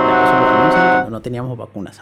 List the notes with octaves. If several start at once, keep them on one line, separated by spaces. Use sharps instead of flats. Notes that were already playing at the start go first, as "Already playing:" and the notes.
Already playing: C3 F#3 C4 D#4
F#5
F#5
F#5